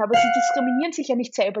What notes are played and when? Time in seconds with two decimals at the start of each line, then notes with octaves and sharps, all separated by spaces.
0.13 F5 F#5